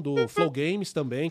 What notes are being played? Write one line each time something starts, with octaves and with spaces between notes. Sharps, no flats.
A#4
G#4